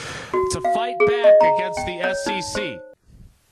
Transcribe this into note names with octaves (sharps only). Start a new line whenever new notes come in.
F#4
F5
G#4
D#5
A#5
G5
C#5
D#4
C5